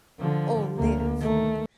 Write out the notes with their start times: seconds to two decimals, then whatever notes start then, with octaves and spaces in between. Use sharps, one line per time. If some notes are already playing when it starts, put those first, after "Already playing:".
0.19 D3 F3
0.76 D2 A#3
1.18 D#3 A3